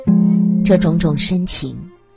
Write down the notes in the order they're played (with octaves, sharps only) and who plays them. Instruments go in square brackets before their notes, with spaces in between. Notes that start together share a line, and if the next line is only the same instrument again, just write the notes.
[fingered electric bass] F3 G#3